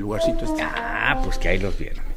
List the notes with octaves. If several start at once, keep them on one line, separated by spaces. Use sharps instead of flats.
E4
D#4
A#3
C4